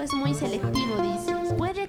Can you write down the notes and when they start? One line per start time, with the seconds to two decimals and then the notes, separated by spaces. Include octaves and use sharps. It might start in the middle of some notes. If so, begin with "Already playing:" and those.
0.10 C#6
0.25 D3
0.43 G3
0.63 A#2
0.75 C6
0.99 F4
1.28 F4
1.50 A2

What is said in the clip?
es muy selectivo, dice. Puede